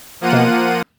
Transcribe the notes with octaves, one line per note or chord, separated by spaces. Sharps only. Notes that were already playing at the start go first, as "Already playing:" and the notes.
F3 A#3 F4 F#5 D#7